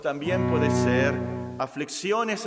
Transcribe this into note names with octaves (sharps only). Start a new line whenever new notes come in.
F#2 B2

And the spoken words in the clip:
también puede ser aflicciones